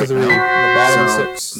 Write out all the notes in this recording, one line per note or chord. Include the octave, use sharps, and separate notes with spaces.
F#4 C5 B6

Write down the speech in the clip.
right to three in the bottom So, six.